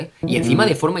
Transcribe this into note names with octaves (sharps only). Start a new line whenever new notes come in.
E3
F#3
E3
A#2